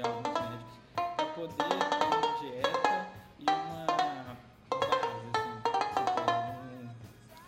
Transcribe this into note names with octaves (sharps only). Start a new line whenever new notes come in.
A#3
D4
E4
F4
D#4
D4
C#4
D4
D4
D#4
A4
A#4
C#5
C5
G#4
G4
F4
F#4
C5
C#5
C5
A#4
A4
A#4
G4
G#4
G4
F#4
E4
F4